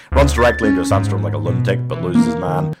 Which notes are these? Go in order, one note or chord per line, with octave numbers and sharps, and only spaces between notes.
D2
A6
C#4
G#2
B2
E3
A#3
D#3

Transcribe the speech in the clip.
Runs directly into a sandstorm like a lunatic, but loses his man.